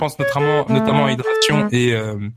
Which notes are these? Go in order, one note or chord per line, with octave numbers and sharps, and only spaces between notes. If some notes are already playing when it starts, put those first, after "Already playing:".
C#5
A4
A3
A4
G#3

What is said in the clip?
pense notamment notamment à Hydration et